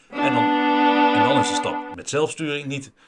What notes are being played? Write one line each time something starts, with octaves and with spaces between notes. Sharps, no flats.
B3 D4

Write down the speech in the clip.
En dan, en dan is de stap met zelfsturing niet